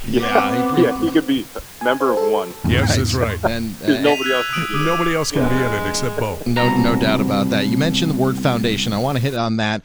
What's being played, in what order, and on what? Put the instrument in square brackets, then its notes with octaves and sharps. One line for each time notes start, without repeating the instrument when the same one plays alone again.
[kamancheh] B3 [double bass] C4 [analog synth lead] B4 [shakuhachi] D6
[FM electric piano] G#5
C5
A4
[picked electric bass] E2 G#2
[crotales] B6 D#7 F7
E6 F#6 G#6
D#6 D7 F#7
D6 D#6 D#7
[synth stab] A#1 E2 G2 [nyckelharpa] G#3
[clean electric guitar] C2 B2 A#5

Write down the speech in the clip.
Yeah, yeah, he, yeah, he could be member of one. Yes, right. that's right. And uh, nobody else can Nobody else can yeah. be in it except Bo. No, no doubt about that. You mentioned the word foundation. I want to hit on that.